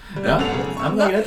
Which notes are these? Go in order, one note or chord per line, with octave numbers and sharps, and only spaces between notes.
G3
G#1 F#2 B3 A4 F7
C#3 G#4
C#6 E6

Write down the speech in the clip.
Ja, ja men det er greit.